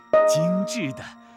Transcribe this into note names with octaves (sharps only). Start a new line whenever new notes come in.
D#5